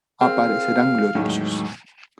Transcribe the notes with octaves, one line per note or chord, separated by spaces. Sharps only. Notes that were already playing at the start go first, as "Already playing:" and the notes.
C4 G#4 A#4 F5
E2 A2 D#3 F#3 G#3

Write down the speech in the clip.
aparecerán gloriosos.